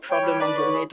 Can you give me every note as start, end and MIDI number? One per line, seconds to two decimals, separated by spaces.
0.10 0.40 73
0.10 0.40 79
0.22 0.38 55
0.40 0.54 62
0.40 0.76 71
0.40 0.76 74
0.56 0.70 50
0.56 0.79 73
0.72 0.84 68
0.72 0.84 83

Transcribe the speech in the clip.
problem on the mid